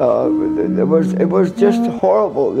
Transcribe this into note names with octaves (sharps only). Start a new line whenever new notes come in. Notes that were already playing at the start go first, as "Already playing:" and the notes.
D#4
F#3
A#3